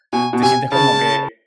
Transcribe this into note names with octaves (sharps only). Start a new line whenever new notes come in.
B2 G#5
B2
C3 G#5
C#3 A5